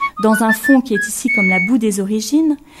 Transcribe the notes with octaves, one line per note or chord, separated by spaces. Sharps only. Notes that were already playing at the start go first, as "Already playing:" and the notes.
C#6
D#6
F#6
A6
A6
G#6
C#7